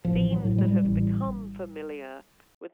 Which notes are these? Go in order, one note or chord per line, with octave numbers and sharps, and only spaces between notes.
A1 F3
F#3
A2
G3
A1